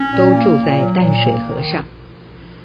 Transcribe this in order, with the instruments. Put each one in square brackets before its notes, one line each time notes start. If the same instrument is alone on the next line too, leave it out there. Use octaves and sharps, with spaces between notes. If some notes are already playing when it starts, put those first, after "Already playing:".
Already playing: [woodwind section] C#4
A#2
A#3
A#2
F#3
A#2
A#3
D#3